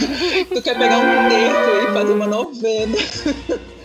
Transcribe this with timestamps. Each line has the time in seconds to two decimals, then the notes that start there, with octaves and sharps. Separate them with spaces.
0.75 A#3 F4 B4 C5 G5
1.47 B4 D5 D#5
1.85 G#3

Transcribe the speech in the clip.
tu quer pegar um terço e fazer uma novena.